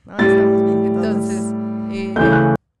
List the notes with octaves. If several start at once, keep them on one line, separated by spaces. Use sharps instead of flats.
A2 G3 A6
C#3 E3 A3 G6
F#6